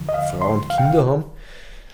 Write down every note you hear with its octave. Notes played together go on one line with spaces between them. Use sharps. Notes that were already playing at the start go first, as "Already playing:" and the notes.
Already playing: D#2 D3 F3
D#5
F5
C6
F5
G5
F5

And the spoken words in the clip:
Frau und Kinder haben.